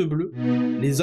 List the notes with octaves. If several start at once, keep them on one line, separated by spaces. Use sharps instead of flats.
B2 B3 D#4